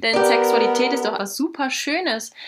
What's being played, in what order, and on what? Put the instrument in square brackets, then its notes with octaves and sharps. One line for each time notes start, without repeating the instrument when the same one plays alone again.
[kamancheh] B3 A#4 [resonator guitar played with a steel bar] G4 D5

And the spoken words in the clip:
Denn Sexualität ist doch was super Schönes.